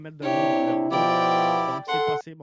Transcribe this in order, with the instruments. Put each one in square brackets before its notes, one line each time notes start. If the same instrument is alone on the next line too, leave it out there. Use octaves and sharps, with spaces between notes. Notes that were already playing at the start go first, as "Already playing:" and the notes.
[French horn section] C3 D4 E4 [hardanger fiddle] G4 C#5
[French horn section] B2 F3 [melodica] E4 G4 [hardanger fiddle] D5 G5
[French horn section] A4 [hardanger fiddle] F#5 [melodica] C6